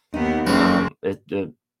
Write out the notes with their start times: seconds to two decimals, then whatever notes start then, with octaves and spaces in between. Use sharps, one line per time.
0.14 D#2 B3 D#4
0.47 F#1 C4 C#4 B4